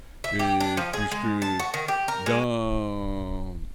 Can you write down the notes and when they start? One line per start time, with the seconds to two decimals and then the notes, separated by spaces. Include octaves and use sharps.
0.24 E5
0.39 G4
0.60 D4
0.77 F3
0.93 G#4
1.11 G#3
1.42 A5
1.59 F#4
1.74 D#3
1.88 G4
2.08 A#4
2.26 G#3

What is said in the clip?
et puisque dans